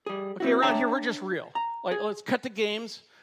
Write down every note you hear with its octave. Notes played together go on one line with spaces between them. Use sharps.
G3 G#4
C4 E4 F#4
D4 C#5 E5 G5 A5 A#5
A#5
G#4